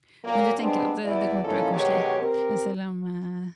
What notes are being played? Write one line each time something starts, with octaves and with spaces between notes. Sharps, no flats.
A#2 F#3 A#3
G3 G#3 B3 C4 D4
E2 E4 D5
A#2 F3 C#4 D#4 E4 A4
B2 D#3 F#3 G#3 G4 C#5
C4 G4 A#4